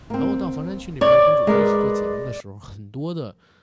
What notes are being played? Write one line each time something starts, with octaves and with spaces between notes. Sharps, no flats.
A#3 C4
C#5 D5
G#3 A#4 B4